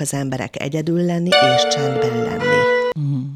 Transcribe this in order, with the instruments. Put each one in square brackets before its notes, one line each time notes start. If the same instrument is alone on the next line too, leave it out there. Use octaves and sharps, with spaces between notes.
[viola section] A#3 A4 F5 [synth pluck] D5 F#5
[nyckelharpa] B4